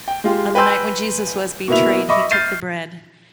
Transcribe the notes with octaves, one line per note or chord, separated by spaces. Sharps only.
G5
G#3 F4 G4
B4 G5 G#5 C6 E6 G6
B2 A#3 B3 E4 E5 F7
D#5 E5 B5 C#6 D6
F6 G6 A6 C7 D#7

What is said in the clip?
On the night when Jesus was betrayed, he took the bread,